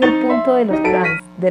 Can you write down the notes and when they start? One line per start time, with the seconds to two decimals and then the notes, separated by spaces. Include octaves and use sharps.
0.02 C4 D#4 C#6 A6 F7 G7
0.29 E5 B5 C6
0.70 D#4 G4 D#5
0.84 F#3 A4 A5 B5 D7
1.02 C#6 F6 A#6 B6 D#7